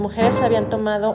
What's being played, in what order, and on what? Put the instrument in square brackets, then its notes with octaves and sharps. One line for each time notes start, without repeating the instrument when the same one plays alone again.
[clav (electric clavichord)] G#2 B2 D3 [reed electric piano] G3 A4 C5
[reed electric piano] C5